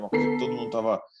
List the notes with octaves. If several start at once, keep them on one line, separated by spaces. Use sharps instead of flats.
D3 B3 A4 A#5 B6 C7